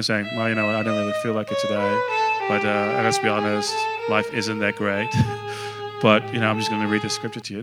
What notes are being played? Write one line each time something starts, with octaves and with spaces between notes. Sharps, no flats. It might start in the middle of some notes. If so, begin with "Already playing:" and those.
E5
E5
D#5
C#5
B4
A4
G4
G4
G#4
A4
A#4
A#4
A4
G#4
G4
A4
G#4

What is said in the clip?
saying, well, you know what, I don't really feel like it today. But uh, let's be honest, life isn't that great. but, you know, I'm just going to read the scripture to you.